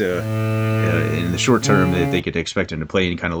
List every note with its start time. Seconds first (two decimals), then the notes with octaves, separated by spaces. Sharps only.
0.14 A2
1.63 C#3